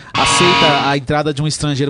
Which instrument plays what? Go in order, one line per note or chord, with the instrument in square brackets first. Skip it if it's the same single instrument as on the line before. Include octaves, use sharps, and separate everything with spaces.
[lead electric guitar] C#3 A#3